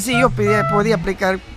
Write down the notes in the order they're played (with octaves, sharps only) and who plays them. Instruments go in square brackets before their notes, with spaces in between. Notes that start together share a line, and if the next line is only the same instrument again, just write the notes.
[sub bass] D3 [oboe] F5
[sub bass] D#3
B2
A#2
[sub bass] B2 [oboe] E5
[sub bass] C#3
D#3
E3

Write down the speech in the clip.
sí yo podía, podía aplicar